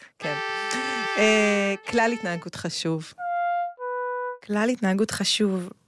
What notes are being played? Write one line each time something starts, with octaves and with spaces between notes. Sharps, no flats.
G4 A4
A4
F5
B4